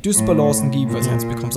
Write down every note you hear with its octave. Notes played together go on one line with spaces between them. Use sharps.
A2
A#2